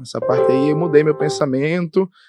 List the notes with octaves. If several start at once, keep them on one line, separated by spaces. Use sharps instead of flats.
C5
A4
G4 C5
G4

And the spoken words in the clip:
Essa parte aí eu mudei meu pensamento,